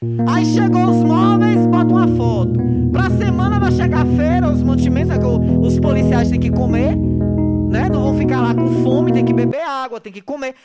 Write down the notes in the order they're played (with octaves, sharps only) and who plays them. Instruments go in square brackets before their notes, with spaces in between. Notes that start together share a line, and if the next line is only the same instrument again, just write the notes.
[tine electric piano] A#2
A#3
D#4
A#2
A#2
A#3
D#4
A#2
A#2
A#3
D#4
A#2
E2
B2
G#3
B3
E2
B2
G#3
B3
E2
B2
G#3
B3
E2
B2
G#3
E2
E2
B2
G#3
E2
E2
B2
G#3
E2
B1
B2
G#3
D#4
B1
B2
G#3
D#4
B1
B2
G#3
D#4
B2
A#3
E4
B2
B2
A#3
E4